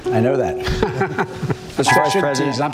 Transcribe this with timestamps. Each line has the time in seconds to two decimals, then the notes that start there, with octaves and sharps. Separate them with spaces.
0.05 F#4
1.86 F#5 G5 A5 B5 G#6 B6